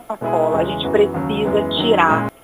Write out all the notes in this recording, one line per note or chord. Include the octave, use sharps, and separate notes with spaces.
B2 G#3 B3 E4 G#4
E2 C#3 E3 G#3 C#4
F#2 E3 B3 F#4
D#2 C#3 F#3
F#2 E3 G#3 B3
F#2 D#3 F#3
A#2 G#3 C#4 G#4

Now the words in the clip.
sacola, a gente precisa tirar